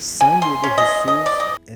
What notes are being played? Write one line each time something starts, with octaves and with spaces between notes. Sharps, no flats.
G#5
C6
C#4
D#5
D#5
D5
D#5